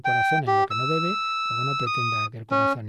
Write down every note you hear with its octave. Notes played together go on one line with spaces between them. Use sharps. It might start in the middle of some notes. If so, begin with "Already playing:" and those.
G5
G4
E6
D#6
C#4